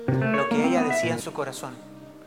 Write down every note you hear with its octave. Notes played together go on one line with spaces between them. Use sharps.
C3
A3
C#5
A#3
C4
B3
E5
A#2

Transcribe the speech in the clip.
lo que ella decía en su corazón.